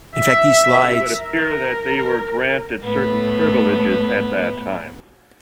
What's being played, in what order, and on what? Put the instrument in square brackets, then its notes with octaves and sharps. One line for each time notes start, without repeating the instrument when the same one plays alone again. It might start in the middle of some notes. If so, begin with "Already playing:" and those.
[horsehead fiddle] E5
A#4
[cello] A2 [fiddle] B3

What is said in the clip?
In fact, these slides. Well, it would appear that they were granted certain privileges at that time.